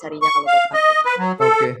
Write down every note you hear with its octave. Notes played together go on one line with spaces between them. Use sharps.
C#6
F5
D#5
B4
F#3
A4